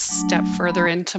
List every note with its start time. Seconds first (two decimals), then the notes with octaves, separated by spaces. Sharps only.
0.09 F#3 A3 D4
0.66 B5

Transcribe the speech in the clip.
step further into